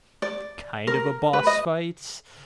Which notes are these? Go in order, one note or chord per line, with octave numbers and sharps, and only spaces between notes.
D5
A#4
B4
D#5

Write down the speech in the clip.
kind of a boss fight